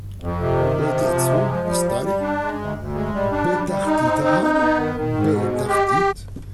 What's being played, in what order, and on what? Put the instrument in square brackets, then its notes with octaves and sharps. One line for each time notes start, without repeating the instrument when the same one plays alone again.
[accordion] F2
C3
D#3
C3
F3
C3
G#3
F3
G3
G3
G3
D4
G#3
D2
D2
G#3
G3
D4
G3
G3
D#4
C4
D#4
D#4
B3
D#3
D#3
G#2
B2
G#3
G4
G4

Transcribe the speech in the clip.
«Ваитьяцву» и стали «бетахтит хаар» «бетахтит».